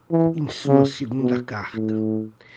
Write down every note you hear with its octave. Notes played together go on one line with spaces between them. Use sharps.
E3
C#3
B2
A2